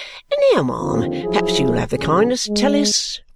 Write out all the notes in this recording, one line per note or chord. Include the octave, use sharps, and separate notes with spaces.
D#2 D3 F3 C4 F4
F3 F#3 E4 G#4
A#1 C#3 G3 G#4
G#3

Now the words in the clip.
"Now, ma'am, perhaps you'll have the kindness to tell us